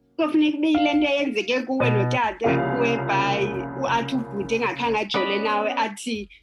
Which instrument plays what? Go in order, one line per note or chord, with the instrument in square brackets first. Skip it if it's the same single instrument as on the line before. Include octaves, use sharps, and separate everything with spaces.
[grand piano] F5
B2
[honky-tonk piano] C2 C#3 F3 A#3 F5
[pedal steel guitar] B3 C#4 D5 D#5 B5